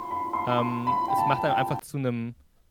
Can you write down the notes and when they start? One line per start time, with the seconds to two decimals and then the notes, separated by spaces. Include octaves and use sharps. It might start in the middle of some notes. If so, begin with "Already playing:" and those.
Already playing: B5 C6
0.11 B5
0.33 C6
0.57 C6
0.87 B5
1.08 G5
1.18 A5
1.48 G5